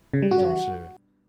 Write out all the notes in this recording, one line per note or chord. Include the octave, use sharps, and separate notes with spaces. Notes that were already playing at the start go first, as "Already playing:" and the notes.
C#3
G3
F#4